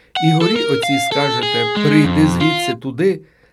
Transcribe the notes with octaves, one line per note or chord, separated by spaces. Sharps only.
F#5
A4
A#4
F5
A4
G#4
G#3
F2
F4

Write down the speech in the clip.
і горі оцій скажете, прийди звідси туди,